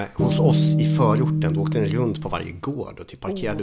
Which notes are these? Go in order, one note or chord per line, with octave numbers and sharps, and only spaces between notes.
D#3 G3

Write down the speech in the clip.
ja, hos oss i förorten, då åkte den runt på varje gård och typ parkerade